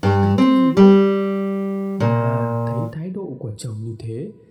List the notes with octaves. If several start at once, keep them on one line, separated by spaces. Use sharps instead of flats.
G2
C4
G3
A#2